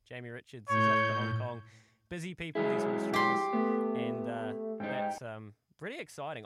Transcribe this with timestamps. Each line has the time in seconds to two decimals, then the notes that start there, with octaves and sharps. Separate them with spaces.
0.69 A2 C#5 G6
2.55 F#3 G#3 E4 G#4
3.14 G4 C6
3.53 A3 B3
4.80 G#2 D#4 G5